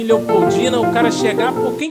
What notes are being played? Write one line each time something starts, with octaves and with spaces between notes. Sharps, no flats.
A#2 D5
F3 A4
F4
A2 G4
A2
F3 F4
C3 D#4
C3 G4
F3 A#4
A#2 A4